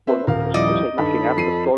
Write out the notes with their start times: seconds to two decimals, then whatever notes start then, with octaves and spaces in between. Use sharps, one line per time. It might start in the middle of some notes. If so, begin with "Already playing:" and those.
0.07 C4 B4 C5 E5
0.27 D#1 A#4 F5
0.54 F3 G3 D#4 E4 D5 D#5
0.98 G2 D#3 A4 B5
1.37 F2 C7 D#7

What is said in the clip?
bueno, pues, pues a imaginar pues todo